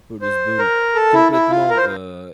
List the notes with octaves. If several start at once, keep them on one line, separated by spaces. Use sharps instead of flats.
C5
A#4
A4
E4
E4
F4
A#4
C5